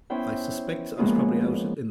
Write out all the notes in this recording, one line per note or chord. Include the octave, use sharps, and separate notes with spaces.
B3 C#4 E4 C5 G5
F3 G#3 A#3 B3 C#4 F4